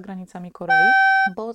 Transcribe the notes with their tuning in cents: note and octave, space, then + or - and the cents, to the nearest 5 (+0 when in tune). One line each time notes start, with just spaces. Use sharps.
G5 -25